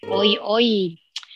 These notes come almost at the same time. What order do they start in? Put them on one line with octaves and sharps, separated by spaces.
A#4 A4 D5